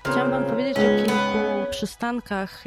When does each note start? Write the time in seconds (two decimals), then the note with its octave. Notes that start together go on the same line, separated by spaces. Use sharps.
0.05 A#2 C#3 F3 B3 C4 C#5 F6
0.76 C#2 G#2 F3 B3 C#4
1.08 B3 C#4